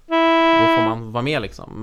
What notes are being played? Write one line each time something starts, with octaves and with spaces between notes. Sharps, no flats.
E4